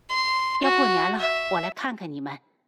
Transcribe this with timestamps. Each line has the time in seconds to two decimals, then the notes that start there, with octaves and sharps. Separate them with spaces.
0.10 C6
0.62 F#4
1.19 E5